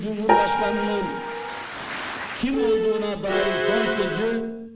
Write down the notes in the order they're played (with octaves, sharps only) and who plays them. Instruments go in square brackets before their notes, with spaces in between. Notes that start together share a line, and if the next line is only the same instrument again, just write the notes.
[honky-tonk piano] A#4 B4 G5 G#5 A#5
[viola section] A4
F#4 G#4 B4 C5 E5 F#5